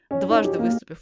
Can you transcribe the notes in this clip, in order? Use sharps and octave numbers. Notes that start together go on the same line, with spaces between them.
C#4
D#4
G4
A#3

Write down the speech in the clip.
Дважды выступив